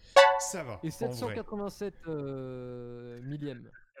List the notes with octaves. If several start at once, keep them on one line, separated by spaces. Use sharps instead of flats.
C#5 F#5 A5 B5